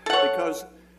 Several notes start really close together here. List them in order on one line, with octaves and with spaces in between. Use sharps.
A4 F#5 C#5